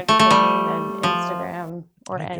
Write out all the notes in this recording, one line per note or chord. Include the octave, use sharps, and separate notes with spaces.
A3
A3
G3
F3